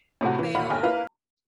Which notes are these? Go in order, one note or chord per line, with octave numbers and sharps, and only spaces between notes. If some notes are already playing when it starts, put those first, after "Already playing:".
A2 C3 A3 F#4
E3
D#2 A#2 F5 F#5 B5
G1 G5 G#5 F6
A#3 E4 B4 F5